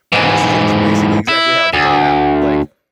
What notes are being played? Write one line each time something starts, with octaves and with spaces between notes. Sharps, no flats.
G#2 E3
E4
D2